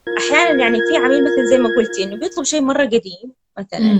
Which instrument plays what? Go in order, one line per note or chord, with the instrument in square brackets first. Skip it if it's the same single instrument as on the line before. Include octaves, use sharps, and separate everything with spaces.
[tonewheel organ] F4 A#4 G#6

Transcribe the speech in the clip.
أحيانا يعني في عميل مثلا زي ما قلتي إنه بيطلب شيء مرة قديم مثلا